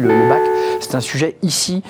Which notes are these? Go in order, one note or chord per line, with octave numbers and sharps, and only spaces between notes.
F#4 A4